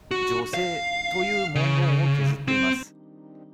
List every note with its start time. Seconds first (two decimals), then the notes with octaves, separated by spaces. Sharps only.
0.11 F#4
0.54 F5
1.55 C#3
2.48 C4